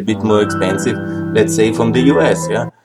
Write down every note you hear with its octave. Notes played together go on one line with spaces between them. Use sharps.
G2
E6
E3 G6
F#6
G2 G6
E3
E3
E2
E3 A6
B5
E3 B5
C5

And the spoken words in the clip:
bit more expensive let's say from the US yeah